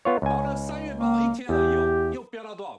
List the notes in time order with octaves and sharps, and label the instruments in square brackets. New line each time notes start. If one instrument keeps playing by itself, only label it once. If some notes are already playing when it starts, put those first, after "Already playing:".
[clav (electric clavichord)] B3 F4 C#5
C#2 G#5
[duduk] A#3
[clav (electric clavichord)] E2 [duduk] G4